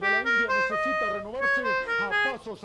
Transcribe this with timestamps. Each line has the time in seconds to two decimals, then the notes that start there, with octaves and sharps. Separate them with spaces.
0.02 G4
0.25 A#4
0.49 C5
0.72 D#5
1.41 C#5
1.64 C5
1.88 A#4
2.11 G#4